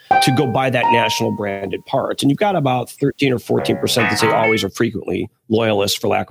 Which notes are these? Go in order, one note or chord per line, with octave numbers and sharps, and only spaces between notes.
G5
A#5
C#2
G#2 B3 C4 D#4 E5
C3 D#3 G#3 C#4
A4